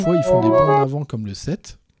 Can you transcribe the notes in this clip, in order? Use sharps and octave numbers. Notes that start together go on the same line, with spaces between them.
E5
F#3
E4
C#5
G#4